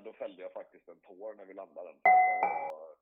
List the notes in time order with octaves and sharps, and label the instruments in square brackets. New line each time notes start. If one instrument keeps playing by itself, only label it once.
[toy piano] F#5
G#5